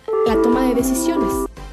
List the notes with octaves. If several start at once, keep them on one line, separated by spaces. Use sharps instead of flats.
A4
G4
E4
C4
C4
C4
E4
E4
G4